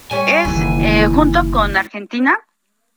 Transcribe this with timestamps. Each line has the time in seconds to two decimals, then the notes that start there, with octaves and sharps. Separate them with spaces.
0.11 G3 C#4 C#5 G#5
0.45 F#1 D#3 E3